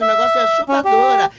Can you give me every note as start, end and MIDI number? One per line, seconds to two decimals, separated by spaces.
0.01 0.61 76
0.69 0.79 61
0.85 1.25 67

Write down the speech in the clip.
O negócio é a chupadora.